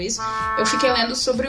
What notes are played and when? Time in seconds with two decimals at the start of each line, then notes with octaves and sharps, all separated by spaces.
0.19 A3